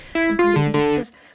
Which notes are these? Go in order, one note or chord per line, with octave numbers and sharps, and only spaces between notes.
E4
F4
D3
D3